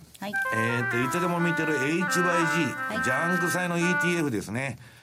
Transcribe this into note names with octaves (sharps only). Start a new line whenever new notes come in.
G5
C5
C5
A#4
G4
F4
E4
D4
D4
C4
E4
D4
C4
C4
D4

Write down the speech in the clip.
はい。えーっと、いつでも見てる HYG、はいジャンク債の ETF ですね。